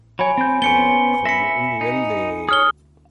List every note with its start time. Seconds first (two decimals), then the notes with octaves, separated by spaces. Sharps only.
0.19 F#3 C#5 G#5 B5
0.38 C4 G6
0.62 B3 C#4 C5 G#5 C#7 G7
1.25 E5 B5 A#6 C#7
1.81 D#4
2.49 G#4 C#5 D#6 F6 G7